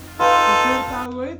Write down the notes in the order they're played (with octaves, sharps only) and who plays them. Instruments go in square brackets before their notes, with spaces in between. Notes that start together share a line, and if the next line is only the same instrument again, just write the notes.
[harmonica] D#4 A4 [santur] F4 B4 G5